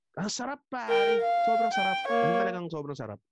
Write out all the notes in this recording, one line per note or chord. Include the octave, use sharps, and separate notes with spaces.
A#4 G5
F5
G5
A#3 C#5